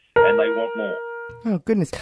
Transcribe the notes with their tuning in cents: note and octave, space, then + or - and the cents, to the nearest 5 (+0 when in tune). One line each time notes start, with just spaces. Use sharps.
A#4 +10